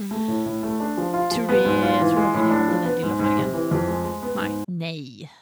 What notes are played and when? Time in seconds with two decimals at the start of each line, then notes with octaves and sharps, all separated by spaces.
0.11 A3
0.28 A2
0.46 A2
0.63 A3
0.80 D4
0.97 F3
1.13 F4
1.31 F3
1.49 B3
1.65 G#2
1.83 F4
2.00 E3
2.16 G#3
2.34 A2
2.50 D4
2.68 F3
2.85 B3
3.02 G#2
3.19 G#2
3.37 C3
3.53 E3
3.71 F2
3.87 G#3
4.04 G#3
4.22 B3
4.38 G#2